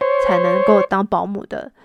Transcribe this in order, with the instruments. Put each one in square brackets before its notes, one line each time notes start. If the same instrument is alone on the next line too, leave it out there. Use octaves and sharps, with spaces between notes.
[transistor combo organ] C5 C#5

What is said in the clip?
才能够当保姆的。